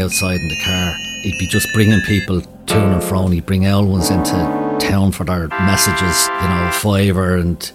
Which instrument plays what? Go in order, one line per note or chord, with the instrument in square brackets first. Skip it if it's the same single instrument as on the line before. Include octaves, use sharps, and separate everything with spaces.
[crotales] D#7
A#6
F7
F#7
F#7
E7
A6
A6
G#6
C7
[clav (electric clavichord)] F3 G#3 A4 D5
[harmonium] D3 A3 B3 C#4 D#4
[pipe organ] E4 G4 F5 G5 A5 C6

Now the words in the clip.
outside in the car. He'd be just bringing people to and fro. And he'd bring Elwins into town for their messages, you know, a fiver. And